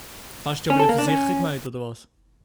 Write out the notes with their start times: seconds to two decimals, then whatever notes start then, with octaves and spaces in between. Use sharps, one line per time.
0.70 C#4
0.79 A4
0.89 A#3
0.98 D4
1.08 C#4